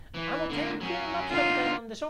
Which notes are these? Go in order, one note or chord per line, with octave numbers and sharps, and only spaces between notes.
E3
D3 A#3
F#3 C#4
D3 D#4 F4